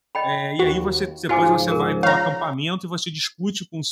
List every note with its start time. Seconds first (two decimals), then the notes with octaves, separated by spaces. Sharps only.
0.15 D#5 G5 B5
0.59 D#2 F#4
1.29 C#2 G#2 F3 F4 F#4 G#5 D6
1.68 G#4 A#4
2.03 C#5 F5 A#5 C#6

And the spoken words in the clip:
é, e aí você depois você vai para um acampamento e você discute com os